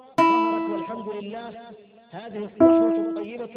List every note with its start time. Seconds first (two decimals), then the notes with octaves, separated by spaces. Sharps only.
0.18 E4
2.60 E4